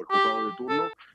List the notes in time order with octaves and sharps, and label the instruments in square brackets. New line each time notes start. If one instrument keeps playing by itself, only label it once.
[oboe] G4
A4